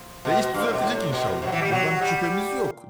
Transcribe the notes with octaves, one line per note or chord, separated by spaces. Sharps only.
B2
G2
A2
B2
A2
B2
C3
F#3
E3
G3
F#3
G3